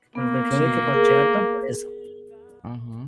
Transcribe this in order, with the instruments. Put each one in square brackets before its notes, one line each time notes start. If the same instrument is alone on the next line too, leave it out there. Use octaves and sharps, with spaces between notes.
[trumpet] A#3 [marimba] B3
[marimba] G#4 A#4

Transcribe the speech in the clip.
el que Sí. que parché harto por eso. Ajá.